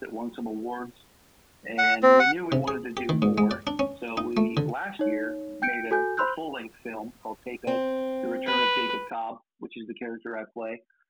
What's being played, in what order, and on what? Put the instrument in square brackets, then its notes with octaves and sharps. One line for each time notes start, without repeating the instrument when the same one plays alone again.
[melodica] F#5
C4
F#5
[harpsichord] C3
G#4
G4
D#3
G#2
G#3
D5
D4
C#4
D#4
A3
D3
[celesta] D#4 C#5
G5 G6 C#7 D7
F#4 A4 G#5 G6
C5 B5 C6 E6 F#6 G6
[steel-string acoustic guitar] C4
[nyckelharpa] B4